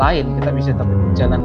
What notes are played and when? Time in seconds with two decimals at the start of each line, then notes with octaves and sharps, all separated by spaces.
0.16 C#3
0.72 G2
1.00 F2